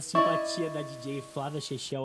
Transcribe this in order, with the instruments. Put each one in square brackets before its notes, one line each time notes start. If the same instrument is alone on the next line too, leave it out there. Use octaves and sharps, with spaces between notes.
[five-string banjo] E4 [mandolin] D5 D#5 [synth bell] C#6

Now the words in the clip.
simpatia da DJ Flávia Chechel